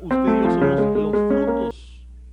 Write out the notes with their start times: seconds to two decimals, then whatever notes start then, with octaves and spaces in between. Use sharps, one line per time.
0.11 C4
0.27 A3
0.45 F3
0.61 C#3
0.78 G#3
0.95 G#3
1.13 G#3
1.30 C#4
1.47 A#3